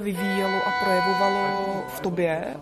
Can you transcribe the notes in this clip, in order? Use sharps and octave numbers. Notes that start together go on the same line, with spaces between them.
B4 F#5